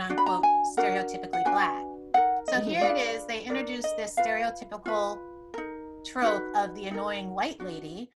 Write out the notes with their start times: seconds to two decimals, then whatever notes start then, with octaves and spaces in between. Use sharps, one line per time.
0.09 D4 F#4
0.18 B5
0.26 A#5
0.43 G#5
0.77 D4 F#4 A#4 F#5
1.33 F#5
1.45 D4 F#4 B4 G#5
2.14 D#4 A#4 F#5
2.48 D#5
2.81 D4 F4 G#4 B4 D5
3.50 D4 F4 A#4 D5
3.84 D#5
4.17 F4 B4 F5
4.86 F4 B4
5.54 D#4 A#4
6.22 D#4 F#4 B4
6.91 D#4 A#4
7.60 D4 F#4